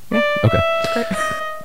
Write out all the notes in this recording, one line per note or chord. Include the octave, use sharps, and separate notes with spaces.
D5
E5
D#5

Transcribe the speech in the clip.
Yeah. Okay. Great.